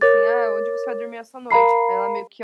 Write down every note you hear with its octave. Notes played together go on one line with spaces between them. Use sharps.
A#4 C#5 D6 A6
A#4 F5 A#5 B5 C7